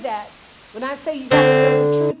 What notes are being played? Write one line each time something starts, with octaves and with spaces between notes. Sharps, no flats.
D3 C4